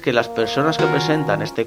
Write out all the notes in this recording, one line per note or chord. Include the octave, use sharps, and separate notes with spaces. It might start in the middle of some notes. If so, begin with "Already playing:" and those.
A#3
D#3 C#4 F4 F#4 A#4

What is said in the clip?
que las personas que presentan este